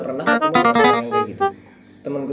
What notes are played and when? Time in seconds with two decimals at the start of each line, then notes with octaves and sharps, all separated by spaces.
0.27 A#3 D4
0.42 D#4
0.55 B3 F4
0.65 A#3
0.75 A#3
0.79 A4
0.84 B3 G#4
0.93 A#3
1.12 G#4
1.41 G4